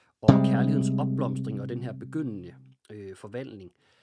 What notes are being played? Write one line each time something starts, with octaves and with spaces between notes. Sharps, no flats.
C3 G3 G#3